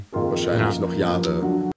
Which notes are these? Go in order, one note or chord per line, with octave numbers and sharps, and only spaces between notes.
F2 D#3 A#3 F4 G#4
F#2 F3 A#3
F#2 F3 A#3
D3 F#3 D4 F#4